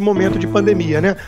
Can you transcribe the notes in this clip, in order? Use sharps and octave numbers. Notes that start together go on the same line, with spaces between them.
A2 E4